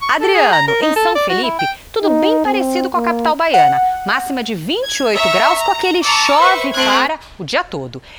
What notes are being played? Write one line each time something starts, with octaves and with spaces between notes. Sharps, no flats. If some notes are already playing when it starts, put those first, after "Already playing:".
C#6
A4
G#4
A#5
A#4
D#4
A4
D5
F#4
E4
G5
D#4
C4
A#3
F#5
G#6
E5 A#5 C#6
A#5
A5 A#5 C#6 D6 E6
B4 C5 E5 C#6
A3 C4 F#6 G#6